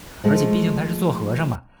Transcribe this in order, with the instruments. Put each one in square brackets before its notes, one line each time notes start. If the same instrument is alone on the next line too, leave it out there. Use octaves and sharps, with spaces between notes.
[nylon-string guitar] F3 G#3 A3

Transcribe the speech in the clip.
而且毕竟他是做和尚嘛，